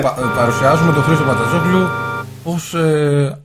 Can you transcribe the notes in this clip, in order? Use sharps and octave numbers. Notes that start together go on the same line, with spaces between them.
E2 G#2 C3 A#4 D6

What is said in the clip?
Πα- παρουσιάζουμε τον Χρήστο Πατατζόγλου ως ε,